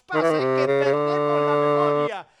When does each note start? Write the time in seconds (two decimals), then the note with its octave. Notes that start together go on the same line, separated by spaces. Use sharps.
0.14 D#3
0.22 E3
0.30 D#3
0.40 C3
0.66 C#3
0.85 C#3
0.93 D3